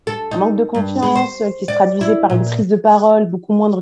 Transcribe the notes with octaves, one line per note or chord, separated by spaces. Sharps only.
A4
D#4
G2
G#3
C5
D5
E4
A#2